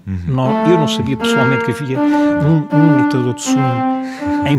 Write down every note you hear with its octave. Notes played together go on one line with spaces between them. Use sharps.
A3
A#3
D4
D4
C4
D4